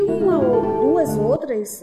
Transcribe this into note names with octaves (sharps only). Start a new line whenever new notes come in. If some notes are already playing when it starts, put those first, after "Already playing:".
Already playing: D2 D3
E4 F#4
D#4 F4
E4 F#4
F4 G4
G4 A4
G4 A4
D2 D3